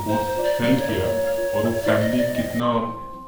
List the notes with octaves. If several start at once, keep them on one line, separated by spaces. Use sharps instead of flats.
C5
C5
D5
D5
C#5
C#5
D5
D#5
D#5
D5
D#5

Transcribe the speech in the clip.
कोर्स सेल किया और वो फैमिली कितना